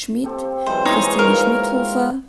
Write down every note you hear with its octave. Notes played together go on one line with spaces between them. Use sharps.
C4 G4 A4
G#2 E3 F#3 C5
D#4 G#4 C#5
F4 A#4